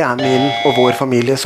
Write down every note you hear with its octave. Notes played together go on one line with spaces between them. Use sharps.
D5 F5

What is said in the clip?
er min og vår families